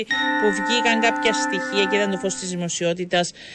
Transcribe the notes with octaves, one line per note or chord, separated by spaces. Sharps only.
C4 D4 A#6